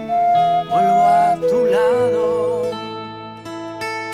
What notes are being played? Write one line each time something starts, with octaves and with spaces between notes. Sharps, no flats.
F5
F5
B4